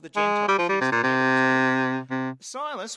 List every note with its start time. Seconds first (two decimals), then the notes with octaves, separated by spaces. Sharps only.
0.16 G#3
0.49 G3
0.59 F3
0.69 G3
0.81 C3
0.92 A#2
1.03 C3
2.10 C3